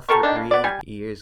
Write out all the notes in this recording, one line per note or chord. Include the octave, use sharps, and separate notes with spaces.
G4 A4 A#4 C#6
D#3 D4
C#3
B3 D5
G3 G#5